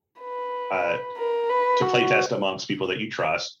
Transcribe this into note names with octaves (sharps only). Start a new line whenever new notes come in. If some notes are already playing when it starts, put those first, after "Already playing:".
B4
A#4
B4
F#4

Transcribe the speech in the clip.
uh, to play test amongst people that you trust.